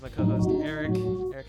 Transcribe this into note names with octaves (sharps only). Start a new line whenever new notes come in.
A2 F#3 D#4
F#4
D#4
A2 F#3 F#4